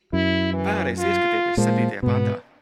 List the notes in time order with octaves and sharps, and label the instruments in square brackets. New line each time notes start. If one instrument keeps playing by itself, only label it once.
[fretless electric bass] F#2 [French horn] E4
[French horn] E3
F4
[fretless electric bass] A#2 G#3 A#3 [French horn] F3
[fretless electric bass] G#2 B2 [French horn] B3